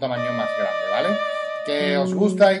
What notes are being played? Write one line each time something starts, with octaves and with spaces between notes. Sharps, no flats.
D5 D#5
F#3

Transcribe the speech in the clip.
tamaño más grande, ¿vale? ¿Que os gusta y